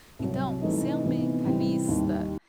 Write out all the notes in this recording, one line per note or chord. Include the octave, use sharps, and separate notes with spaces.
C2 C3 F#3
C3 E3 A3 D#4
C3 E3 B3 D#4
C3 E3 G3 C4 E4
D#2 D#3 G3